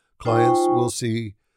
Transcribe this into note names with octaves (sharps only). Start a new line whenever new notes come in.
D#4 F4 C5 G5 G#5 C#6